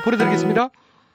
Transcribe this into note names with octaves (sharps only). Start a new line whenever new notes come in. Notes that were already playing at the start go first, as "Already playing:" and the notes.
Already playing: A#4
E3 F#3 B3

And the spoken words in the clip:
보내드리겠습니다.